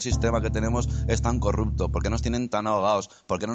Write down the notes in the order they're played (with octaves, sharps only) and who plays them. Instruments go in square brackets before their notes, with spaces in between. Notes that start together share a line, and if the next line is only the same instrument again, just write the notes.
[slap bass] C#2 A2 A3 C4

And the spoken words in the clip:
sistema que tenemos es tan corrupto, por qué nos tienen tan ahogados, por qué no